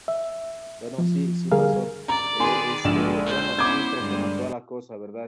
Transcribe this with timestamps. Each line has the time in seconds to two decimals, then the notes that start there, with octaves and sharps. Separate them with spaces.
0.08 E5
0.98 F3
1.52 D3 G3 G#4 A#4 F5
2.08 D5 A#5
2.40 D#3 G#4 B4 G#5 C6
2.84 A#1 D3 G#3 E7
3.26 C5
3.59 B3 C#4 E4 D6 G#6
3.97 G2 D3 G#3